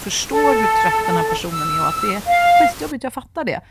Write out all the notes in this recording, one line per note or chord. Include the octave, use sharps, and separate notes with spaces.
A4
E6
F5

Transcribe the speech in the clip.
förstår hur trött den här personen är och att det är skitjobbigt, jag fattar det.